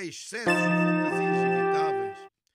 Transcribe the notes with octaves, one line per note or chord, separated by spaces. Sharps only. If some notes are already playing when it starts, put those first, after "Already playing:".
F3 D#4 A6 E7
G4